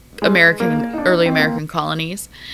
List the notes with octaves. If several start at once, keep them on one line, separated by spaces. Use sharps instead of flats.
G#3
A#3
D#4
D4
D#4
C4
A#3